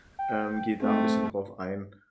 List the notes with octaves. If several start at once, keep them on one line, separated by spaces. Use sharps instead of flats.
G5
A3 C4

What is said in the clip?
Ähm, geht da ein bisschen drauf ein.